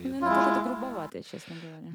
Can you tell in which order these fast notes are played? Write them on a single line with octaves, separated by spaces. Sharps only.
F4 E4 G#3